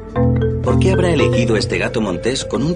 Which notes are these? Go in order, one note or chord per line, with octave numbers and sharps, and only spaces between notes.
E2 B2 A3 C4 B4
A4
E2 B2 A3 C4 G4
A4
B2 B3 F4 B4
C5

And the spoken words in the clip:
¿Por qué habrá elegido este gato montés con un